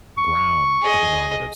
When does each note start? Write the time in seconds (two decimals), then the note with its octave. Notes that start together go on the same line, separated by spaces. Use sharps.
0.18 C#6
0.82 G#4 D#5